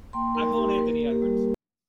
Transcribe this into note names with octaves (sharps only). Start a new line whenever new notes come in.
A#3 G5 C6
D#4 A#4
D#4 G4
A#3 A#4
A#3
G4
G3